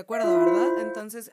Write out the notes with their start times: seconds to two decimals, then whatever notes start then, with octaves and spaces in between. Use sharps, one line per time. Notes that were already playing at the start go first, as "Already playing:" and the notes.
0.12 E5
0.24 F4
0.35 E4
0.46 C5